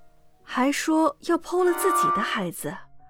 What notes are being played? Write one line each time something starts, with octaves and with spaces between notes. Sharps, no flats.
D4 D#4 F4 G4 F#5